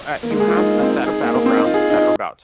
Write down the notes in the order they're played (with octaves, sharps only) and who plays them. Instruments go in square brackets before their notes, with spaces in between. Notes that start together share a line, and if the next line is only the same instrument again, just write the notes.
[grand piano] A#3
G#3
G#4
F4
D#4
A#3
C4
D#4
G#4
A#3
A#3
C4
D#4
F4
G#4
D#4